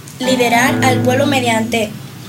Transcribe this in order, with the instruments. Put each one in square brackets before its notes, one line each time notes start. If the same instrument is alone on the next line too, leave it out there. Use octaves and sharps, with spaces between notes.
[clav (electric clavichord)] G3 A5 [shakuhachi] B3
[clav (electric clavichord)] A2